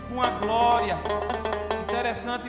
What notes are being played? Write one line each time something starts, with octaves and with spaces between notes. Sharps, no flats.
D#4 F#4
G#3
G#3
A3
G#3
A3
G#3
G#3
B3
A3
A3
G#3
A3
G#3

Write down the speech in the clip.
com a glória. Interessante,